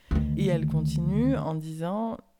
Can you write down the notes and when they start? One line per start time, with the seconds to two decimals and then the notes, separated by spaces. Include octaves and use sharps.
0.11 D2 D#3